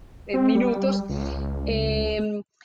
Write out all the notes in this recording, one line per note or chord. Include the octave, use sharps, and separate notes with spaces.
C4
G3
C#2